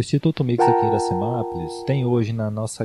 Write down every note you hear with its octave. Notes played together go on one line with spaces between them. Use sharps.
F4 A#4 F#5 G5 A5 A#5